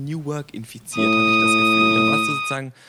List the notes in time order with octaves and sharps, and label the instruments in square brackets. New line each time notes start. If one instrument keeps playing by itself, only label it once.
[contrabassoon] A2 [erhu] D#6